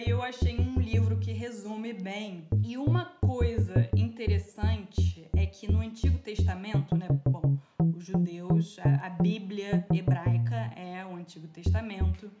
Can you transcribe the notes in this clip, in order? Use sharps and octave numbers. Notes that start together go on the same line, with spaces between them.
G2
E2
F2
F2
G2
G#2
A#2
G2
E2
G2
A#2
G2
F2
F2
F2
E2
F2
E2
F2
C#3
E3
C#3
C3
C#3
E3
F3
E3
C#3
F3
F3
E3
C3
A#2
F2
E2